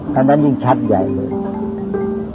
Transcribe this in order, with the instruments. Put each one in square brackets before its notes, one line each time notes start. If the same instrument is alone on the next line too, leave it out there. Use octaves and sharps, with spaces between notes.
[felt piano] D4
[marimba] A3
[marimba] C4 [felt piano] D4
[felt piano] D4
[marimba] C4
[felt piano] G4
[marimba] C4
[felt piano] G3 [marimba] A3
[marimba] A3
[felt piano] G4
[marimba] G3
[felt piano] G4
[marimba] A3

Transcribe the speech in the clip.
อันนั้นยิ่งชัดใหญ่เลย